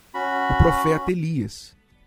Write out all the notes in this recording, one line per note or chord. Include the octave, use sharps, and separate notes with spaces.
C#4 F#4 B5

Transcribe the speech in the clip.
o profeta Elias,